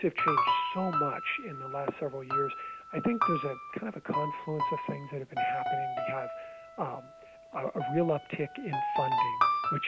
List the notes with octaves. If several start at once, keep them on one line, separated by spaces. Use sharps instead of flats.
E6
D6
C#6
B5
E6
E6
D6
B5
B5
F#5
F#5
E5
F#5
G#5
A5
A5
B5
D6
E6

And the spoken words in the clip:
have changed so much in the last several years. I think there's a kind of a confluence of things that have been happening. We have um, a, a real uptick in funding, which